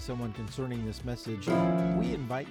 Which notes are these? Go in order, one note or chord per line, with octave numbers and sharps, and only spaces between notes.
D#3 F3 C#4 E4